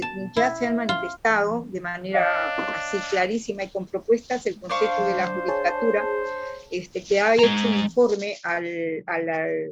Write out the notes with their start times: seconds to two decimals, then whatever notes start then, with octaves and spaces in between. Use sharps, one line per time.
0.02 A5
0.36 E4
0.89 F4
2.14 D4 C#5 D#5 F5
4.70 D4 C5 F5 C#6
5.48 G#4 C#5 A5
7.39 G#3 A#5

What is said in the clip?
ya se han manifestado de manera así clarísima y con propuestas el Consejo de la Judicatura, este, que ha hecho un informe al, a la